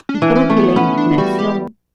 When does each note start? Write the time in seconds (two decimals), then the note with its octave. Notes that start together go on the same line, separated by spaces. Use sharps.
0.09 C#4
0.15 D4
0.22 E3
0.35 C#4
0.50 A3
0.56 B3
0.76 B3 C#4
0.97 D4
1.18 G3 F#4
1.39 G4